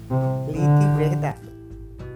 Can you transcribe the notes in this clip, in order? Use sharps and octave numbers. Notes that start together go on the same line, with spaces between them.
C3
D3